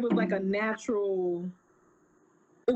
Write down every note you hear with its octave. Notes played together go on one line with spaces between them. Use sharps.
F#3 G3 A3 B3 D#4 F4